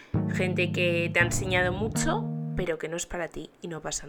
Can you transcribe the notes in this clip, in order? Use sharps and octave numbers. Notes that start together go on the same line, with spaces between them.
G#2 D#3 F#3 A3
A1 D2 G2 A#2
D#3 A#3